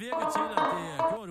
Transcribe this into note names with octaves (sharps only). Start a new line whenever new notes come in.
E4
D#4
D#4
D#4
C#4
E4